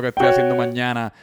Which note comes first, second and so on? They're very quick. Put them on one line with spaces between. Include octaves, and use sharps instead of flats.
G5 F#4 C#5